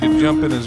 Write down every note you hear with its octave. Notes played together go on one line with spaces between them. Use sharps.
D#4